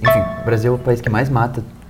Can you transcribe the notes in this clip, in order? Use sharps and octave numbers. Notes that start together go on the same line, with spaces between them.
E5 C#6 A6